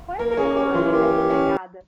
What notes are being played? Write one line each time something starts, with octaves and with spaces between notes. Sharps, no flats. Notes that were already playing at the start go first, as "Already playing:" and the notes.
A#3 A#4
A#4
C#4 G#4
C#4 G4
E3 F4
A#3 G4
A#3
C#4